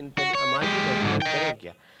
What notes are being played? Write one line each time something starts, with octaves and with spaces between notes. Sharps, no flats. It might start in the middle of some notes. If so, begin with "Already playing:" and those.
F#4
C#5
G#3 G4
G#2 D3
D#5 G5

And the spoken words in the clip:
امال کی توجہ ہم کریں کیا؟